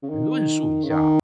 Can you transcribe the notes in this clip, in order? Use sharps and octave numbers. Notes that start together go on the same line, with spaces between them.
C#3
D#3
C#3
D#3